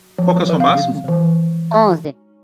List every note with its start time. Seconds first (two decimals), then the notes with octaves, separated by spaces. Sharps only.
0.19 F3
0.60 F5
1.08 E3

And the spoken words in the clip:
Qual que é o seu máximo? 11.